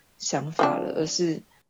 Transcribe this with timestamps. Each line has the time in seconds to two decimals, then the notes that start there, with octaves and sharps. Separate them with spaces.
0.59 F3 C4 D4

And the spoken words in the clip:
想法了，而是